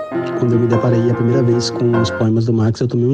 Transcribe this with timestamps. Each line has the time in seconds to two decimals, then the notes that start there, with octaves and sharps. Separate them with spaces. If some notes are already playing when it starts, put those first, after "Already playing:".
Already playing: D#5
0.11 C3 F3
0.33 A2
0.53 F3
0.72 A2 C5
0.92 F3
1.13 A#2
1.33 F3
1.53 A#2
1.74 F3
1.93 F#2 C5